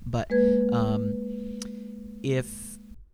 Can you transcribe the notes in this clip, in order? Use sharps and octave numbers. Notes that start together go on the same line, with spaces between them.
G#3 A#3 B4 G#6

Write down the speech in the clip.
But um, if